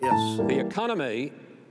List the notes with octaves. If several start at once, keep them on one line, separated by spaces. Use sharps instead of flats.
A#5
A2 A5
E3 G3 A#3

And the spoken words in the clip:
Yes. The economy